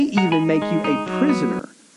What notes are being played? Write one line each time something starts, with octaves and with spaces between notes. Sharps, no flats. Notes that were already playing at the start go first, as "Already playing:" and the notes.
G#3 F#5 A#5
G#5 B5
D#4
G#3
D#4
F#3
B3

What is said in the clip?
even make you a prisoner